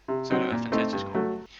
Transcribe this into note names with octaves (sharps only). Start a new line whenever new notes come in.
C3
F#3 C4 D#4
A#2
A3 C4 D#4
G2
F#3 A3